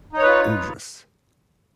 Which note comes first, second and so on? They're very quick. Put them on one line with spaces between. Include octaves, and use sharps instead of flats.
D#4 C#5 B4 F4